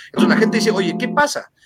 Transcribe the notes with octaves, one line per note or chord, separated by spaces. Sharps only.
F3 G#3 A3 B3 D4 F#4